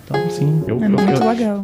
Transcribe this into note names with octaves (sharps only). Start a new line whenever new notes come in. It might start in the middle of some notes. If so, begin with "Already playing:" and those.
F3 G#4
F3
F#2
F#2
G#4
F#3 F#4
F#4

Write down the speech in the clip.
Então, sim, eu, é eu, muito eu, legal.